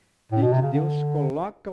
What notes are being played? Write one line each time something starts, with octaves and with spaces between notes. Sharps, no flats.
A2
B2
C3
C#3
D3